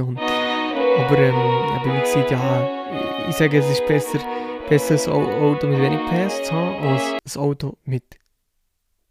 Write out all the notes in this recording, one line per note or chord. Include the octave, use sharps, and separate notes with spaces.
B3 D#4 F#4 D#5
A#3 C#4 F#4 B4
B3 F#4 A#4
B3 E4 G#4 B4
C#4 F#4 C#5
C#4 F#4 D#5
B3 D#4 G#4 B4
B3 D#4 F#4 A#4
A#3 C#4 E4 B4
B3 F#4
A#3 D#4 F#4
C#4 G#4 D#5
A#3 C#4 G#4 E5